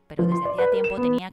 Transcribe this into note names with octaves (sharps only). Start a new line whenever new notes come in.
F3
C6
D5
B4
A#4
E7
B3